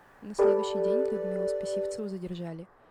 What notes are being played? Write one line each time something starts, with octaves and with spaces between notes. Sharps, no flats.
G4 A4 B4 D5